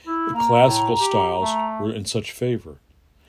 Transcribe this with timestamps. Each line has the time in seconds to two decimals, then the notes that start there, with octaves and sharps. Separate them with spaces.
0.07 E4
0.34 A#3 A#5
0.63 A2
0.99 G4
1.39 A3